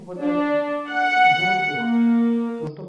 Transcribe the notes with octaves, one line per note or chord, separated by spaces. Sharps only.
D4
F#5
A#3